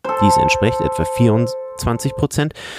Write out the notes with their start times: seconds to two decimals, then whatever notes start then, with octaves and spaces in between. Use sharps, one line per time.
0.04 A4 C5